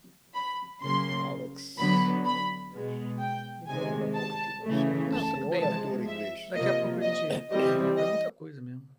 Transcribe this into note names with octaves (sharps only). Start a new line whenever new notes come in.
B5
C#3 F#3 A#3 C6
D3 F#3 B3 B5
B5
B2 G#3 B3
G5
C3 D#3 G#3 G#5
A5
C#3 E3 A3
A5
C3 F3 G#3 A5
E5
C3 F3 A#3 D#5
D#5
E3 G3 C4 D#5
D#5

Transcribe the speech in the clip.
Alex. O nome na boca aqui não sai. Um Não, senhor bem, né? ator inglês. Daqui a pouco a gente lembra muita coisa mesmo.